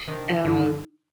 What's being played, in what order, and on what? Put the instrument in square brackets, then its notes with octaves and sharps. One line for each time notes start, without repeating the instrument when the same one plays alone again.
[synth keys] C3 D#3 D4
[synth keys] G2 [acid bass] D3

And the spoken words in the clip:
Ähm,